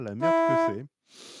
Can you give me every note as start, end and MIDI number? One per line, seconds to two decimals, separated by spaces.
0.22 0.66 64